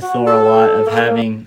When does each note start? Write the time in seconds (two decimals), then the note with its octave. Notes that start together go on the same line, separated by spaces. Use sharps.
0.02 F#4
0.27 A4
0.87 A#3